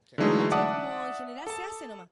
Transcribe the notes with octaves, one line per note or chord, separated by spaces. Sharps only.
D3 E3 F#3 G#3 A3 D#4
D5 E5 F#5 A5 D6 D#6
A4 A5